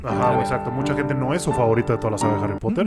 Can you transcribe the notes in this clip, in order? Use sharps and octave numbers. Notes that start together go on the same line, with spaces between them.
G2 D3 G3 G5
A5
G5
G2 D3 G3
G2 D3 G3 A5
G2 D3 G3 A#5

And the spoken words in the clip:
Ajá, A exacto. Mucha gente no es su favorita de toda la saga de Harry Potter.